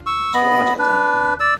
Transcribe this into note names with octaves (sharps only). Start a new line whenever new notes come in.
C#6 E6
B3 D#5 B5
D4 B4
D5 E6